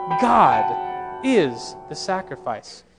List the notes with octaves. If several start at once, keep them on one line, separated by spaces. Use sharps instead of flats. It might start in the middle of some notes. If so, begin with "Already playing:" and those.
Already playing: F#3 G5 B5
G5 B5
G5
F#5 A5